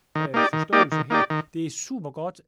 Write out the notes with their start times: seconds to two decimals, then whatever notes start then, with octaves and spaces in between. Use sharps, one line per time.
0.15 D#3
0.34 A#3 D#4 G4 D5
0.53 D#3
0.73 A#3 D#4 G4 D5
0.92 D#3
1.10 A#3 D#4 G4 D5
1.30 D#3